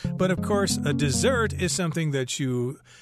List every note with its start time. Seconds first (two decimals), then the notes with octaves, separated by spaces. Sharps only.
0.04 C#3 F3
0.20 D#3 F#3
0.37 F#2 F3 G#3
0.53 G#3 B3
0.70 C#3 G#3 B3
0.91 A#3 C#4
1.03 F2
1.13 F#3 A#3
1.36 C#3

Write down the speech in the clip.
But of course, a dessert is something that you